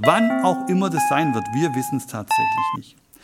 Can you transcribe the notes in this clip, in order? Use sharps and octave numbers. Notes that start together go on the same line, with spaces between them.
E5
C4
G#5
A5
C6